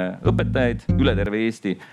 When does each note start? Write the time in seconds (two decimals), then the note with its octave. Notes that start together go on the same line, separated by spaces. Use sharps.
0.25 A1 A2 F#3 A#3
0.89 F#1 F#2 F3